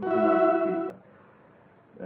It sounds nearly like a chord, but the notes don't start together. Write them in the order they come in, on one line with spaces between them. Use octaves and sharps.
F#4 E4 E5